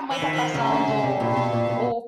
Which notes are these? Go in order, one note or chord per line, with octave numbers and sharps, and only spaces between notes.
E3
D#3
F3
F#2 C#3
D3
C#3
C3
G2 A#2
B2
A#2
B2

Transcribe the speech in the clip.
mãe vai passando o